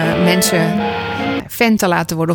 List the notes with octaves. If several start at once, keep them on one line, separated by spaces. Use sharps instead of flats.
A3 E4 F4 G4 B4 D5
A4 E5
G#3 C5 F5
F2 G#2 A#4 G#5
D2 A#2 C#4 A#4 C5 F5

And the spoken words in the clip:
mensen nou, fan te laten worden.